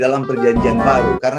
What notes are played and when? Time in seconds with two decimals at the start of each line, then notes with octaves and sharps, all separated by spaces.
0.23 G4
0.36 G4 A#4
0.56 F#1 C2 A2 F#3 G#3 A#3 B5
0.78 A3 C#4 G4 D5
0.96 C2 F2 F#4 B4 F#5